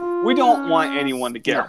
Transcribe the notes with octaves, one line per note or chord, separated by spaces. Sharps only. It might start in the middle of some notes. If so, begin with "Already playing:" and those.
Already playing: F4
D#4
C#4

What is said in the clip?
We don't want anyone to get No.